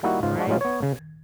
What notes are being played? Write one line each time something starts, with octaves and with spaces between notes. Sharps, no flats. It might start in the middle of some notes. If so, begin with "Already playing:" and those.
G3 A#3 D#4 E4 F#4
G#2 C#3 F4
F3 G#3 D4 F#4
A2 F#3 G#3 C#4 F4
B3 C#5
C#3